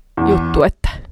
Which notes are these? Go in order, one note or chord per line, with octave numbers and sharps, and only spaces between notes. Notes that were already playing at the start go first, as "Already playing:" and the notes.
E2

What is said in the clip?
juttu, että